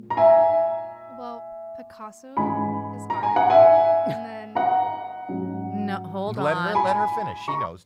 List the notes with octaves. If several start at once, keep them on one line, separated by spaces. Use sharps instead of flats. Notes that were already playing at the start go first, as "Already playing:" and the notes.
Already playing: A#2 G#3
A#5
E5 G#5
G#2 E3 G#3 C#4 G#5 B5
A#5
G#5
F#5
E5 G#5
F#5 A#5
G#2 F#3 C#4
G#5 B5
A#5 C#6